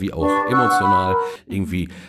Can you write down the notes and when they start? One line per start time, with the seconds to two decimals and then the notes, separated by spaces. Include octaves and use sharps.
0.21 D4 G4 B4 C#6
0.52 F#5 C#6 E6 F#6
0.80 B5
1.08 A#4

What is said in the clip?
wie auch emotional, irgendwie